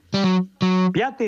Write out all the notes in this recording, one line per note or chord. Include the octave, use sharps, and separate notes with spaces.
G3
F#3
F#3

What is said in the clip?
Piatý